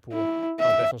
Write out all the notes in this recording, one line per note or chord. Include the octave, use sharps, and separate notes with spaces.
E4
E5